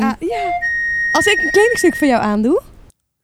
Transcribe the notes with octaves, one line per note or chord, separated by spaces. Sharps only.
F5
A#6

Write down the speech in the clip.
Ja. Als ik een kledingstuk van jou aandoe,